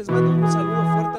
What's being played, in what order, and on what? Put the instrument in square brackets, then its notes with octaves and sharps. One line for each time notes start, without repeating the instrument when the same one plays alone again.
[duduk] B2 [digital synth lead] E3
[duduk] G#4